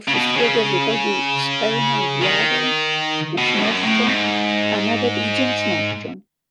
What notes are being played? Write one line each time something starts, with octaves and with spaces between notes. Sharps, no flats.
C#3
B2
C#3
D#3
B2
G#2
F#2
A2
G#2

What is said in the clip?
wszystkiego wychodził z pełną wiarą, ufnością, a nawet wdzięcznością,